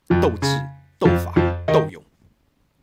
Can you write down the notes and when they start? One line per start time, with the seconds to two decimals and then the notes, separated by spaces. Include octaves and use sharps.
0.10 F2 F3
0.42 C#3
1.05 F2 F3
1.36 F2 F3
1.68 D#3 D#4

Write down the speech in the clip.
斗智、斗法、斗勇，